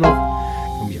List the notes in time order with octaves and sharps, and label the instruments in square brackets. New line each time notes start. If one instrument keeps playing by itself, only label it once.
[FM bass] B1 [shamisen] C4 G#4 E5 [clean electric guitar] G4 G#5 [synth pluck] F5 C6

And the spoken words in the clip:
noch. Kann mich